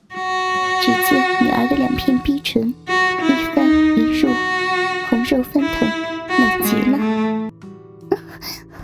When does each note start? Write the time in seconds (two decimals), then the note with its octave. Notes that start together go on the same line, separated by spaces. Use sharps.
0.14 F#4
2.88 F#4
3.21 E4
3.56 D#4
4.24 F#4
5.61 E4
6.29 F#4
6.63 G#3
6.98 A3